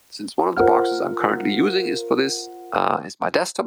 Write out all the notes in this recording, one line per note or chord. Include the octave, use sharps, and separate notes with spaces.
F4 A#4 C5 F#5 F6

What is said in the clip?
Since one of the boxes I'm currently using is for this, uh, is my desktop